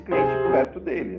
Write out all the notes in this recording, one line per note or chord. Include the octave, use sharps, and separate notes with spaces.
C3 G#4 C5
F3 C4 G#4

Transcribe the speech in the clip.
cliente perto dele.